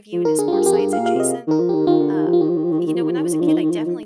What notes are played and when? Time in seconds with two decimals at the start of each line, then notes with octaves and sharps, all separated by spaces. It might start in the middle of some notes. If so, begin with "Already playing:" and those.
0.12 F3
0.25 D#3 A#4
0.39 D3 G#4
0.48 F4
0.52 G2 G4
0.66 F2 G4
0.73 G#4
0.79 G2 A#4
0.93 F5
0.98 A#2
1.06 F5
1.15 C3 D#5
1.47 D#3 A#4
1.60 F3
1.69 D#3 G4
1.87 D#3 F4
2.00 D3
2.14 D#3
2.27 F3
2.33 F4
2.41 D#3 G4
2.49 F3
2.57 D#3
2.64 F3
2.72 D#3
2.79 F3
2.86 D#3
2.94 F3
3.02 D#3
3.09 F3
3.17 D#3
3.25 F3
3.32 D#3
3.40 F3 D4
3.47 D#3 D#4
3.55 F3
3.63 D#3
3.70 F3
3.78 D#3
3.86 F3